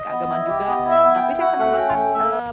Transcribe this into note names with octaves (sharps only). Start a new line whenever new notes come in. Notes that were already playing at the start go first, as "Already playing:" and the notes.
Already playing: D#5
B3
E4
G4
B3 D#5
E4
E5
B3
E4 G5
F#4 F#5
A3 F#5
C#4 G5
A3 G5
A3 E5